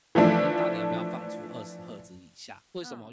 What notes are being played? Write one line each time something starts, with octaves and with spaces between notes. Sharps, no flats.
E3 F3 A3 D4 E4